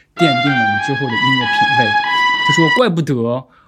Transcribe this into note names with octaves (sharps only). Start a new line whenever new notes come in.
F5
G5
G#5
B5
G#5
B5
B5